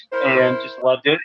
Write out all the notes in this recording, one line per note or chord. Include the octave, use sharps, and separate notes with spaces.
E4 A#4 C5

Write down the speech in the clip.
and just loved it.